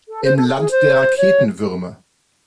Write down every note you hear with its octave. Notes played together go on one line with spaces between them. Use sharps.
A4
C5
A4
A4
G#4
C5
C#5